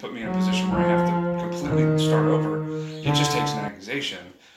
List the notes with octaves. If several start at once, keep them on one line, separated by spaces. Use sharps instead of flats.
F#3
F3
D#3
D3